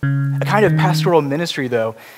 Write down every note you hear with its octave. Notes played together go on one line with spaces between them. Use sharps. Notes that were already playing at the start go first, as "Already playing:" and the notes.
C#3
D#3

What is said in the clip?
A kind of pastoral ministry, though,